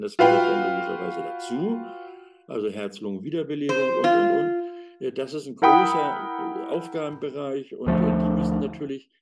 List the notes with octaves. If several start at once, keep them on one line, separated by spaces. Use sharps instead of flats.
F4 F#4 B4 F5 G5
C5
F4
E4 A#4 F#5 G5 B5 D#6
D2 F3 A3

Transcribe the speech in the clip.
das gehört ja logischerweise dazu. Also Herz-Lungen-Wiederbelebung und, und, und. Das ist ein großer äh, Aufgabenbereich und äh, die müssen natürlich,